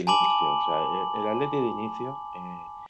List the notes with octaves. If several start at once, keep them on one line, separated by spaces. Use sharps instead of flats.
G#5 A5 B5 D6 F#7